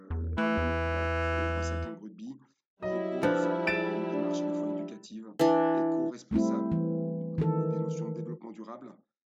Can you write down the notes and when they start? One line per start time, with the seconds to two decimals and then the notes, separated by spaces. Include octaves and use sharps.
0.10 E2
0.38 E3 A3
0.57 E2
2.83 F#3 G3 E4 D#5
3.23 F3 D4 B4 F#6
3.67 G#4 A6 D7 E7
4.13 D4
5.39 E3 D4
6.31 G3 A3 C4 E4
6.72 E3
7.38 D#3 E3 A4